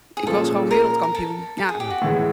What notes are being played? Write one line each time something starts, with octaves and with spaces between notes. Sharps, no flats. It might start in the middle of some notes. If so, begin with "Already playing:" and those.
G#4
A#2 F3 G#3 C#4 F4 A4
A#4
A#4
A4
A4
G#4
G4
F#4
A2 E3 G#3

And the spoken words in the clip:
ik was gewoon wereldkampioen. Ja.